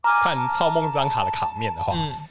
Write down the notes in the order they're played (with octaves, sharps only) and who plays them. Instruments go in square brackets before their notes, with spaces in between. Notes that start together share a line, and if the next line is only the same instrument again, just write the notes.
[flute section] G#5 D6 F6 [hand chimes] A#5
[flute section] A5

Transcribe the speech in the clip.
看超梦这张卡的卡面的话，嗯，